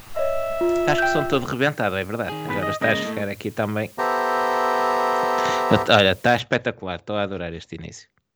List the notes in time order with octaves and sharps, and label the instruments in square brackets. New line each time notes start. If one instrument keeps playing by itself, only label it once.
[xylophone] C#5 D#5 [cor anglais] E5
[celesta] F4
[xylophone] G5 G6
[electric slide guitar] D#3 G#4
[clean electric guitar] A2 B3 B4
D#5
[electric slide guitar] C#3 G#3 [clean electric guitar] A#3 D#5
[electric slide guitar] A2 A3
[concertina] B3 G4 A4 C5 E5 A#5